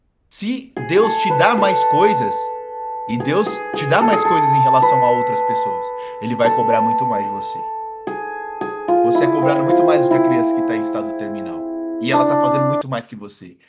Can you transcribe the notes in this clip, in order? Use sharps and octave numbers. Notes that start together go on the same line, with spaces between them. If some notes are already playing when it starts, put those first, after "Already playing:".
G#4
G#4
A4
B4
A4
G#4
G#4
G#4
A4
G#4
A4
B4
A4
G#4
G#4
F4
E4
C4
F4
E4
D4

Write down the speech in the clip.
se Deus te dá mais coisas, e Deus te dá mais coisas em relação a outras pessoas, ele vai cobrar muito mais de você. Você é cobrado muito mais do que a criança que está em estado terminal. E ela está fazendo muito mais que você.